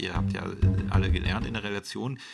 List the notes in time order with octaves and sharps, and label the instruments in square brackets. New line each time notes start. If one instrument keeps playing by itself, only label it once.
[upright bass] G2
F#2
G2
F#2
E2
F#2
F#2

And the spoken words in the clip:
Ihr habt ja alle gelernt in der Relation.